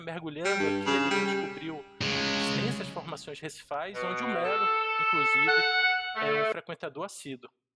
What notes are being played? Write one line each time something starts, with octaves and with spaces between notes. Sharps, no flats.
G3
G2
C#3
G3
C#3 G#3
B2
A4
F#5
A3